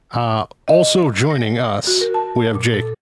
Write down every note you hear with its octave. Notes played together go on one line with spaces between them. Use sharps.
D#5
A#6
F#4
A#4
A5
A#2
A4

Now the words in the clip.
Uh, also joining us, we have Jake.